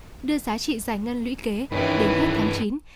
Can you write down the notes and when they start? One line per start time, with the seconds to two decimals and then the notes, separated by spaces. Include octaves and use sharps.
1.72 G2 D#3 E3 C#4 E4 B4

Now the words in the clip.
đưa giá trị giải ngân lũy kế đến hết tháng 9